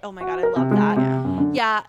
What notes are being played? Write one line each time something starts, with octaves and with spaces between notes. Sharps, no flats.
F#4
A#4
C3
G#3
C3
F#2
D3